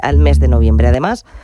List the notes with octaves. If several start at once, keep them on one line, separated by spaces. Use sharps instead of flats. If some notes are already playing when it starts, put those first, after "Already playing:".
D2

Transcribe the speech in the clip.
al mes de noviembre. Además,